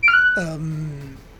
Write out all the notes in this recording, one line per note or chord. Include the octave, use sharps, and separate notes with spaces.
D7
F6
F#6